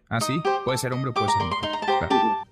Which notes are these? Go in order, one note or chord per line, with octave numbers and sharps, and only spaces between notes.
D#4 D#6
G4 C5
A4
D#5
G4 D6
A#5
A#4 D5 C6
C6
D#4 C6
A#5
A5
G4 C5 A#5
G4 A5